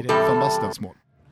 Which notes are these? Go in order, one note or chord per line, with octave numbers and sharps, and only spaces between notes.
E2 C3 G3 A4